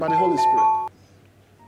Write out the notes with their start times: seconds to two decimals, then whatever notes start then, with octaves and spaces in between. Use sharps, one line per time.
0.08 A5
0.17 F#4 B4 C#5 F#5
0.37 E5 A5
0.57 A5 C#6